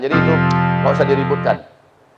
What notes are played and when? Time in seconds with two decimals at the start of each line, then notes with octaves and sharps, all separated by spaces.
0.11 F2 C3 F3 C4 F4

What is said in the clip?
Jadi itu nggak usah diributkan.